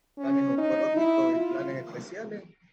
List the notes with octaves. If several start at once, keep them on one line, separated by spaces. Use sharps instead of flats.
C#4
D#4
E4
F4